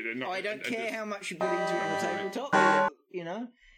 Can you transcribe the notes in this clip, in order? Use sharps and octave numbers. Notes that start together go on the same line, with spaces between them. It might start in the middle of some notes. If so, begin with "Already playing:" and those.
G3 D#5 B5
D#3 G3 C#4 F#4 C#5 A5 C6 F#6